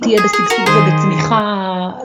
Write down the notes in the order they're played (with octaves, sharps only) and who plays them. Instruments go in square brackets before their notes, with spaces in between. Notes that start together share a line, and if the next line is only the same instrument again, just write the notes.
[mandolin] G#4
G#4
F#4 A#4
[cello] D#3 [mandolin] G#4 C5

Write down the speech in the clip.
תהיה בשגשוג ובצמיחה